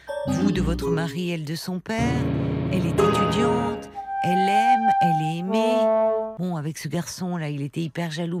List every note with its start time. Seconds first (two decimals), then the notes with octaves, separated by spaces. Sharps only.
0.07 C#5 D5 A5 A#5 G6
0.27 F#2 G3 C4 G5 G#5 D#6
0.38 F3 F#3 G#3 D4
0.53 B1 B2 F#3 G3
0.81 C#4 G#4 B5 C#6
1.99 E2 A#2 C#3
2.98 C#2 G#4 D#6
3.96 G5
5.49 A3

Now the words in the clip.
vous de votre mari, elle de son père. Elle est Mhm. étudiante, elle aime, elle est aimée. Bon, avec ce garçon là, il était hyper jaloux.